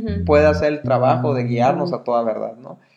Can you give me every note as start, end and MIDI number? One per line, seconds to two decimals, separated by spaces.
0.08 0.60 41
0.84 1.66 47
1.68 1.92 53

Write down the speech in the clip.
puede hacer el trabajo de guiarnos a toda verdad, ¿no?